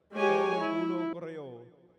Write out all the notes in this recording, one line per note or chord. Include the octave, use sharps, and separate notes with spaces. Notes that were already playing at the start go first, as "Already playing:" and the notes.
G#3 G4 C#5 G#5
E4